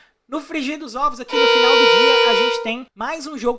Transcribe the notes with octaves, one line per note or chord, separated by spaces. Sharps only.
A#4 B4